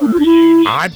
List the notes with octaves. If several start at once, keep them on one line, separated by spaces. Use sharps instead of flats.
D4
A3
F4
D4
E4